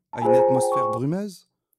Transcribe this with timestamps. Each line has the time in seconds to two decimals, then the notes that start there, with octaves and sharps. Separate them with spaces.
0.13 A5
0.22 F4 G#4 C5 G#5
0.39 A#5
0.56 G5
0.72 C#6